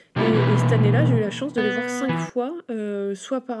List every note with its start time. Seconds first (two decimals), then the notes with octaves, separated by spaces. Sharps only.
0.16 C3 G3 A3 A#3 E4 F4
0.33 B2 E3 A#3 B4
1.58 B3
2.09 E3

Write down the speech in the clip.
Et, cette année-là, j'ai eu la chance de les voir cinq fois, euh, soit par